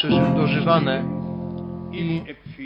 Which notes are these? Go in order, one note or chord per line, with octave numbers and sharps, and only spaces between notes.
F1 F2 C#3